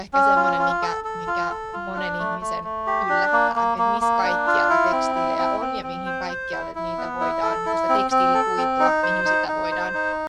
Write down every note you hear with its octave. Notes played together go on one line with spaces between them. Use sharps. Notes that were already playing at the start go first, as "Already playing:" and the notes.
C#4
F4
F4
A4
A4
F4
A4
F4
D4
A3
A3
A3
G4
D4
A#3
A#3
A#3
A#3
D4
F4
E4
C4
E4
C4
C4
C4
C5
C5
E4
E4
B3
E4
A4
E4
C4
C4
A4
C4
D#4
C5
D#4
D#4
C5
D#4